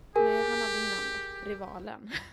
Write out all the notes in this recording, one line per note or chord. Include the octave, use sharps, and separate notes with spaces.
G4 G#4 A#4 G#5